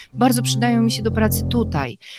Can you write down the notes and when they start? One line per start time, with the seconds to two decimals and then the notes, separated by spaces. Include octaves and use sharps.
0.17 C3
1.03 F1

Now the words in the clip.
bardzo przydają mi się do pracy tutaj,